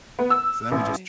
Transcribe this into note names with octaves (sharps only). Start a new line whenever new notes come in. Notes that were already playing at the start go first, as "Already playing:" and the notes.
B3
E6
A1